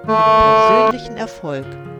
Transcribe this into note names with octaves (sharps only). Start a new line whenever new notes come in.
A3